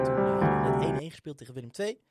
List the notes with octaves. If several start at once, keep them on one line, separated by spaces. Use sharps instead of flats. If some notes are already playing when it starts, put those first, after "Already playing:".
Already playing: D2 C3 G3 C4
G3
D2
C3